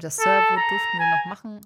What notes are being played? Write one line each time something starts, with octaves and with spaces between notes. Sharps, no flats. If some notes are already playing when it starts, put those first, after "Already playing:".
A4
A#5
G#5